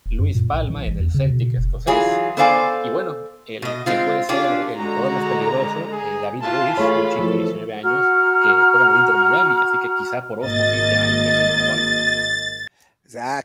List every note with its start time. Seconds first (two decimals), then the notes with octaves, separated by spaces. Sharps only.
0.06 D#1
0.19 F#2
0.35 A#2
0.53 B1
0.70 E3
0.86 G#1
1.00 E2
1.14 C#3
1.30 B2
1.58 F1
1.87 E3 F#3 F4 G#4
2.37 B3 A4 C5 D5 F5 G#5
3.62 B2 D#5
3.86 G#3 C4 F4
4.29 C#4 D4 F4 G4
4.78 D3 G#3 F#4 A#5
5.92 G#4
6.41 E3 F4 A5
6.77 A3 G#4 C#5 B5
7.19 E3 F3 A3 A4
7.82 F#4 A#5 F6
10.41 G#1 A#3 D#5 A6